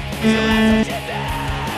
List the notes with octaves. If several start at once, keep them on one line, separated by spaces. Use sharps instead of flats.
A3